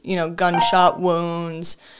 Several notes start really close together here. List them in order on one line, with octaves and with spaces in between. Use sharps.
G5 A#5 F5